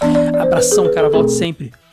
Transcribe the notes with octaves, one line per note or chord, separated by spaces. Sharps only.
E3 B3 D4 D5
D5
D5
C5
B4
G#4
B4
A4
B2 A3 C4 G#4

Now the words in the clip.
Abração, cara. Volte sempre.